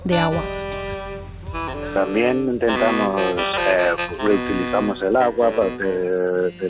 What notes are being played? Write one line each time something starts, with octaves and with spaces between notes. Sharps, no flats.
D4
G3
E3
C3
D3
C3
B2
F3
G3
G3
F3
F3
F3
C3
B2
G2
G2
A2
B2
G2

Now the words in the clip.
de agua. También intentamos, eh, reutilizamos el agua de,